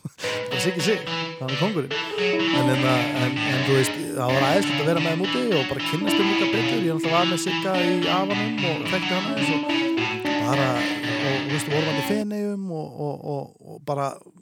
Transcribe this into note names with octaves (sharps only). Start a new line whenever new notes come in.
G#2 B4
F#3
F#3
E3
D3
E3 A4
G#4
F#3
E4
F#3
E3
D4
C#4
A2 D4
B2
C#3
B2
A2
G#2
F#2
G#2
F#2 C#4
G#2 D4
D3
C#3
D3
E3
F#3
E3
D4
D3 E4
A2
B2
C#3
B2
C#3
C#3
D3
E3
E3
F#3 D4
E3
B2
C#3
E3
F#3
E3
C#4
C#3
D3 D4
D4
C#3 E4
A2 F#4
G#2 D4
F#2
F#2
G#2
B2
A2
F#2
G#2
G#2
A2
C#4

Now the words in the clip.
Þetta er bara Siggi Sig, hann er kongurinn en, en, en, en þú veist, það var æðislegt að vera með þeim úti og bara kynnast þeim líka betur, ég var með Sigga í afanum og Já. þekkti hann aðeins og bara, og þú veist, vorum hann í Fenegjum og, og, og, og bara